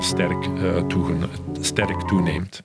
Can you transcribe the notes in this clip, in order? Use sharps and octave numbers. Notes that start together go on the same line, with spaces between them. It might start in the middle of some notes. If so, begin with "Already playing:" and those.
Already playing: F#2 B5
C#3 F#3
F#2
C#3 F#3
F2
D3 F#3
F2 A5 B5
B5
A#5 C6
D3 F#3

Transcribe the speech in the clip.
sterk, uh, sterk toeneemt.